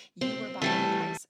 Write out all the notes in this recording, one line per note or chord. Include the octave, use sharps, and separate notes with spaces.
C4
E3 G3 A3 A4